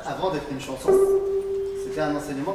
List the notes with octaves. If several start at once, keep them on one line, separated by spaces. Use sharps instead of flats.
G4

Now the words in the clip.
avant d'être une chanson, c'était un enseignement